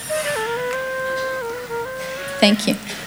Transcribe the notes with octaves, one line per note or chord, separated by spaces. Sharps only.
D#5
D5
A4
A#4
B4
C5
A#4
B4
A#4
C5
C#5